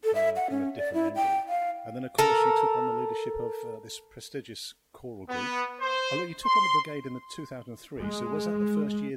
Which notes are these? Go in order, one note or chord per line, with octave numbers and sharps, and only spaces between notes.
A4
E5
F#5
C#4
D5
E4
G5
F5
A4 A#4
B3
C5
C6
G#3